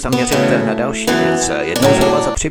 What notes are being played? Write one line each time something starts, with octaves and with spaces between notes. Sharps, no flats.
B3
D2 C#3 E3 A3
F#2 E3 B3
D4
A2 F#3 C#4
D4